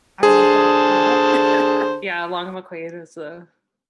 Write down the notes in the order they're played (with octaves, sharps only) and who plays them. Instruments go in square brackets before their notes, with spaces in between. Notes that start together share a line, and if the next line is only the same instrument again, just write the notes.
[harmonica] D3 C5 A5 [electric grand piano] G#4